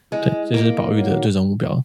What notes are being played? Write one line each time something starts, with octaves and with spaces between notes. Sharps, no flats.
G#3 E4 G#4 D#5
A#3
D#4 F#4 C#5 F#5